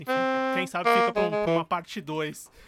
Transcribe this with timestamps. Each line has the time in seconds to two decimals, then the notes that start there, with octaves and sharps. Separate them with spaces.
0.08 C4
0.85 A#3
1.16 G#3
1.32 G#3
1.47 E3